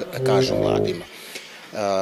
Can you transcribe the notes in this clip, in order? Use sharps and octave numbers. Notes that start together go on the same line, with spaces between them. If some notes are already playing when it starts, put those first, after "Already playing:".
C3
G#1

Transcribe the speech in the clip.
kažu mladima. E,